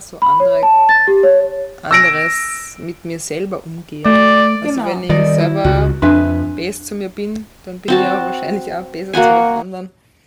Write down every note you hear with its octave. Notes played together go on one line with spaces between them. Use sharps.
B5
C#5
A5
A6
G4
C#5
E6 A#6 D7
A3 D5
D#3 G3 D5 D#5
E4
C#2 C#3 F#4
F2 D4 B4 E5 G#5
C4 F#4 A5
A#3 F#4 F#5 G#5